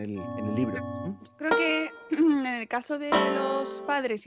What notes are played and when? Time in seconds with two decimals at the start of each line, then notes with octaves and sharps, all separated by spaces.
0.16 G2 A#2 B3 C#4 D5 C#6
1.51 A#4
3.12 G3 A3 C4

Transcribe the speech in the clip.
el, en el libro. ¿Mm? Creo que en el caso de los padres